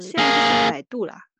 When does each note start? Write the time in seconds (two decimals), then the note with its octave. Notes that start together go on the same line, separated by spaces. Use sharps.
0.18 A#3 G#4